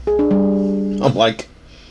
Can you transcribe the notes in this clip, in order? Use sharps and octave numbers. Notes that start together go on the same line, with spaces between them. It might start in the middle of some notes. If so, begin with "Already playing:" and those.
G#4
D4
G3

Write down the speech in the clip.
I'm like,